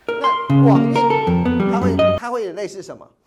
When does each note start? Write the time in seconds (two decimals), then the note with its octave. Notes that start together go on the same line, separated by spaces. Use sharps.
0.09 A#4
0.24 C6
0.50 C#3
0.75 A#3
0.96 A#4
1.10 A4
1.27 F2
1.45 B3
1.60 G3
1.82 F#2
1.99 D#5